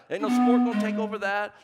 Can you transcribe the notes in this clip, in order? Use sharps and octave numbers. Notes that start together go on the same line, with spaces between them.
D4
B3
G#3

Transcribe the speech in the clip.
Ain't no sport going to take over that.